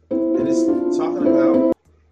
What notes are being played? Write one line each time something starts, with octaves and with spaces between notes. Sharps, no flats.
C4 E4
F4
C4 E4
D4 F4
D4
C4 E4
C4 E4